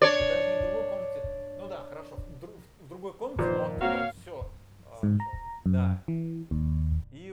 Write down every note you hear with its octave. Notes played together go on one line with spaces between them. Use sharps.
D4 C#5 D5
A#2 D3 D#3 F3 B4 C5
A#3 C4 F#4 A#4 C#5 F5
G#2
A#5
F#2
E3
D#2